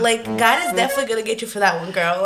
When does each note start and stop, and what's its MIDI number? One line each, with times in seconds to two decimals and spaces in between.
0.23 0.39 45
0.45 0.70 77
0.71 0.83 54
0.89 1.04 73